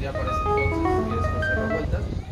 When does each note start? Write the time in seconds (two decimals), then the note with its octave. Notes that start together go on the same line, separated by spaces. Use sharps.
0.15 D#5
0.27 D#6
0.46 G#4
0.57 C#7
0.72 E4
0.85 F#4
0.98 A3
1.11 D#6
1.24 D#5
1.42 G6
1.57 A3
1.70 E5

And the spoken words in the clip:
ya para ese entonces, que es José Revueltas,